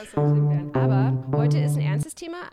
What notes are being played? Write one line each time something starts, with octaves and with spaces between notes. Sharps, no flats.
D3
C3
D3